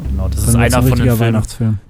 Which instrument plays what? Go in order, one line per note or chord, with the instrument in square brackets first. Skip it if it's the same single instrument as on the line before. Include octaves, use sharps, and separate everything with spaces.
[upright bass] C#2 G2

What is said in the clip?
genau, das Dann ist einer ein von den Filmen. Weihnachtsfilm.